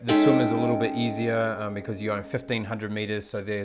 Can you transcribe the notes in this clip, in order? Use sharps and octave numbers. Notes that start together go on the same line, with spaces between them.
G#3 C#4 D#4 A4 E5 G5